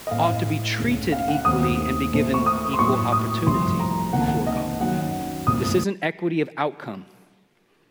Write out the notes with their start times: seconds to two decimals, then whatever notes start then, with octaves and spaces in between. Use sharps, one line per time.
0.07 D#5
0.11 A2 A3 C4 F5
0.79 C#2 C#3 A3
1.12 F5
1.28 F#5
1.45 D#2 D#3 A3 C4 D#6
2.13 A#2 A3 C4
2.34 C#6
2.46 D#6
2.74 C6
2.79 A2 F#3 A#3 C#6
3.12 D#6
3.47 C2 C3 F3 A3 C4 C6
3.80 A#5
4.13 C#2 C3 D#3 A#3 F#5
4.20 A5
4.28 F#5
4.47 D#5
4.81 F#2 D#3 F#3 F#5
5.47 C2 A#2 A3 C4 D#6